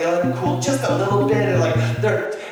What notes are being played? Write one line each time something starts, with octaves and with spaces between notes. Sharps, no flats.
B2 C4
B2 D4
B2 C#4
B2 D4
B2
C#4
B2
A#2
A#2
A#2